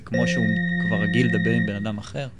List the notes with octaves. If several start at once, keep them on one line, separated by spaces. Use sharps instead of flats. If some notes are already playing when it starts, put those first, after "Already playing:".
F3 A#6